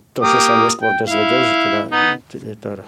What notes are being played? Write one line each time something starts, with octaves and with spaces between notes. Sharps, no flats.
A#3 G4 D#6
G5
E4 F5
B3 D#4